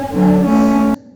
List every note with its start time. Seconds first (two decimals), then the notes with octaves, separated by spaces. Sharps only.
0.13 D3 F#3
0.45 A3 C#4